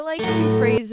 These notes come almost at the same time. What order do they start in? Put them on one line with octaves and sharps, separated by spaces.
A3 F#3 A2